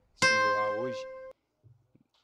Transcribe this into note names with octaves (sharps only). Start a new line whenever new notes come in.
C5